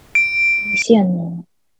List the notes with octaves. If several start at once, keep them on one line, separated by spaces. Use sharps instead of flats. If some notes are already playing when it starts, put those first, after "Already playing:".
D7